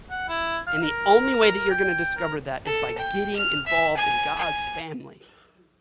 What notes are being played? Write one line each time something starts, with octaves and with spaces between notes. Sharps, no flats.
F#5
E4
F5
A#4
G5
A#4
A4
G5
F6
E5
G#5
G#5